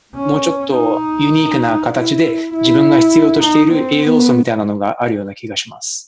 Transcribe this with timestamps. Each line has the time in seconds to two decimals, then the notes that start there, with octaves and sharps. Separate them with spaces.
0.15 C#4
0.75 D#4
1.94 E4
2.53 E4
3.42 D#4
3.73 C4
4.03 B3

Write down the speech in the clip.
もうちょっとユニークな形で自分が必要としている栄養素みたいなのがあるような気がします。